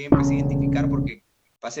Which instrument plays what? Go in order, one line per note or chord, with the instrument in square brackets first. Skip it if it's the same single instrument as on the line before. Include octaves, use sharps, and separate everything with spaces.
[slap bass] E1 D2 C#3 C#4